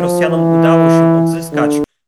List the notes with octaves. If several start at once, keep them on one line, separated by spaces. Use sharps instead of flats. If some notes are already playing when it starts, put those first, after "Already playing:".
Already playing: F3
E3
D3